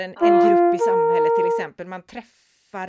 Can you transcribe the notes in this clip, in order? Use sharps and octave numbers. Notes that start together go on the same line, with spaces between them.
F4
A#4